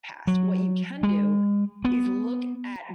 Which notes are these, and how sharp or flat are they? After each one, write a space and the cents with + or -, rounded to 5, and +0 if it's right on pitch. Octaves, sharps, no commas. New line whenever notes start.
F#3 -10
G#3 -35
B3 +5